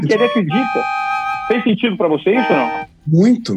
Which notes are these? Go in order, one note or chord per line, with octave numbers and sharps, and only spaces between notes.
D5 C#6
G5 G#5 D#6
D#4 A#4 G5 A5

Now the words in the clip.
que ele acredita. Fez sentido para você isso ou não? Muito,